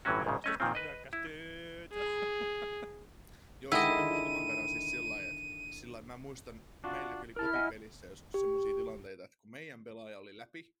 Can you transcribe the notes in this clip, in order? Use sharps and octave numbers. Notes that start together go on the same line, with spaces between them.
G1 A2 E3 F#3 C#4 F#4
A#1 G#2 C#3
A3 C#4 D#5
A#2 D#3 F3 C4
B4 D#5
E4
G#4
D3 D#3 G#3 E4 D#5 D#7
D4 F4 F#4
E4 A#4 A5 F6
D#5 F#5 G#5
G4